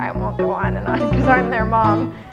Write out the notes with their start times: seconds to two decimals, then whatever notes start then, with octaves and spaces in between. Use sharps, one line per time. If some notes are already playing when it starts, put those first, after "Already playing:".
Already playing: B2
0.15 B1
0.39 F#3
0.63 B1
0.88 B2 E4
1.00 D4
1.11 B1 C4
1.23 D3 D4
1.36 F#3
1.59 B1
1.84 A2 E3 E4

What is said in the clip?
I won't go on and on because I'm their mom.